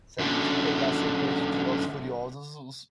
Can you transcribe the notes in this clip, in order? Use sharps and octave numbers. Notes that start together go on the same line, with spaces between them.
F#2 D3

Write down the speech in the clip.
Se a gente pegar a sequência de Velozes Furiosos, os...